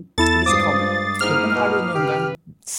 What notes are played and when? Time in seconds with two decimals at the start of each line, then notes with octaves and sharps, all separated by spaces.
0.18 E2 E4 A4 A6 E7
0.46 G2 F3 G#3 D6 D#6 C7
1.21 G#2 A#3 D#4 E4 F6
1.56 B2
1.95 C#3 G4 B4